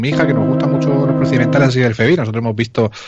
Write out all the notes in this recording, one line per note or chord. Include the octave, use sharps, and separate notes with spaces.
D#3 C4 E4